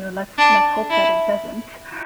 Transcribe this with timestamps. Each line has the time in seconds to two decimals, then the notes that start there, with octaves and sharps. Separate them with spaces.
0.38 D4
0.90 E4